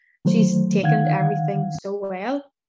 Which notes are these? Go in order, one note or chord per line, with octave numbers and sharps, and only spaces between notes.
D#3 F#3 A3 C5
D3 D#3 F5 F#5 G#6